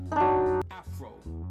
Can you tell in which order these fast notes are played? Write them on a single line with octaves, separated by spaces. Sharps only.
D#4 D4 F#3